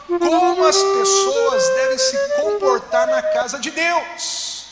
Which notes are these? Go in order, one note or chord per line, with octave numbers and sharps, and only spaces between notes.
F4
F4
E4
F4
F#4
G4
A#4
C5
C5
C#5
D5
G#4
G4
E5
D#5
D#5